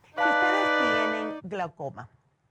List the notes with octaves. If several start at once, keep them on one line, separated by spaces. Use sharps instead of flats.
D#4 B4 D5 F5 A5 F#6